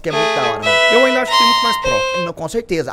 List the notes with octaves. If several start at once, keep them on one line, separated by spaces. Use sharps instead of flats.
A3 G#4
B4 E5
A#5 C6
C5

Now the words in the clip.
que é muito da hora, mano. Eu ainda acho que tem muito mais pró. Não, com certeza.